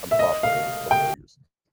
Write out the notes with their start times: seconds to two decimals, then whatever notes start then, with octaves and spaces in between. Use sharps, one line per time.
0.11 E5
0.19 D#5
0.43 F5
0.91 G5